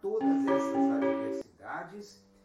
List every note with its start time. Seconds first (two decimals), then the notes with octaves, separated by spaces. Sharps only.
0.21 C#4
0.47 E4 G4 C#5
0.75 C#4
1.02 E4 G4 C#5